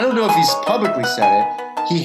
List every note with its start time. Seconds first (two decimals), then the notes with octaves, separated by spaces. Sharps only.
0.11 B3
0.29 D#3 G#5
0.48 G#3 C#5
0.66 D#3 D#5
0.84 D#3 E5
1.03 B3 F#5
1.21 D#3 G#5
1.41 B3
1.58 B3
1.77 D#3 A5